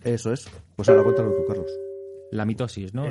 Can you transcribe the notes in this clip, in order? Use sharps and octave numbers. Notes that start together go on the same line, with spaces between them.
G4 C#5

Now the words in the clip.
Eso es. Pues ahora cuéntalo tú, Carlos. La mitosis, ¿no?